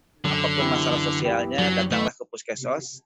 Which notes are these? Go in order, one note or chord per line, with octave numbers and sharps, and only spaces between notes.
F#2 D3
E3 B3 E4 G4
F#2
E3 B3 E4 G4
F#2 F#3
E3 A3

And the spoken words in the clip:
Apa pun masalah sosialnya datanglah ke puskesos.